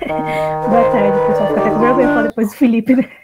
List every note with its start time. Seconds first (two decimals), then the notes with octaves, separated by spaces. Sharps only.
0.10 D#3
0.26 D#5
0.62 B4
0.70 C5
0.91 B4
1.13 B4
1.30 C5
1.34 D5
1.49 D3
1.56 D#3 G4
1.69 D#4
1.79 F4
2.00 D4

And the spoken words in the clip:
Boa tarde, pessoal. Fico até com vergonha de falar depois do Felipe, né?